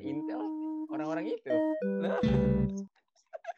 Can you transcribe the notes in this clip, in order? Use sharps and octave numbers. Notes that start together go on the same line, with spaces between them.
D#4
D#4
D#4 D#5
G3 B4
C2 C#3 G3 A3